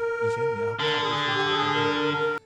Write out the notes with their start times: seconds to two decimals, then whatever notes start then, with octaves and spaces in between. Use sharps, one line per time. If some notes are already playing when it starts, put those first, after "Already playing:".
Already playing: A#4
0.80 D3 A#4
1.03 G#4
1.27 G4
1.51 G#4
1.74 A#4